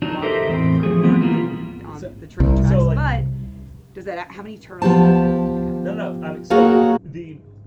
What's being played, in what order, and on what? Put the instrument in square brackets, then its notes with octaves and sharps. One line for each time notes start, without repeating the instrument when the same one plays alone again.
[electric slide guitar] F#3 D4 D#4
G4 A4 A#4 C5 D#5 E5
E2 A2 C4
F3 A3 G#4
F3 G3 B3 C4
E3 G3 A#3 B3 D#4 F4
[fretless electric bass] C2
[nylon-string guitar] F3 B3 G4 C5 A5
A#3 F#4 G#4 A4 C#5 F5